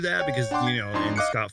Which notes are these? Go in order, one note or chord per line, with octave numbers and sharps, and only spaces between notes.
C#5 G5
D4 F#5 G5 C6 D6
G#6
F2 D4 D#4 C6
D#5 F5 D6 F#6 C7 C#7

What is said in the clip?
that because, you know, in Scott